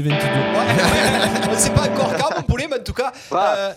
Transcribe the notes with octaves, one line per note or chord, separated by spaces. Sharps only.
A2 G3